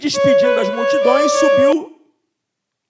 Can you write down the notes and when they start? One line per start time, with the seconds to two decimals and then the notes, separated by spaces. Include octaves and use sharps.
0.15 C#5
0.45 B4
0.75 C#5
1.03 D5
1.34 C#5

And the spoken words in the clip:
despedindo as multidões, subiu